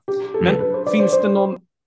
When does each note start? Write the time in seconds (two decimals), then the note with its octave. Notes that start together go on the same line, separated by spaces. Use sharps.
0.08 G4
0.34 A4
0.48 B4
0.61 B4
0.74 C5
0.86 D5
1.00 C5
1.13 C5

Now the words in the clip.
Men mm. finns det någon,